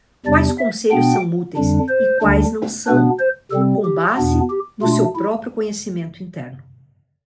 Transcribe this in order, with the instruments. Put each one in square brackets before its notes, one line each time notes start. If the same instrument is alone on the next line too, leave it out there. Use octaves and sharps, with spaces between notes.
[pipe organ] E2 C3 G3 D4 D5
E5
B2 B3 D4 G5
F2 D3 G3 D4
C5
D2 D3 G3 D4
B2 B3 D4 B4
C5
C3 G3 C4 A4
G4
E2 B2 B3 D4
G4
B2 A3 D4 F4
E4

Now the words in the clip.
quais conselhos são úteis e quais não são, com base no seu próprio conhecimento interno.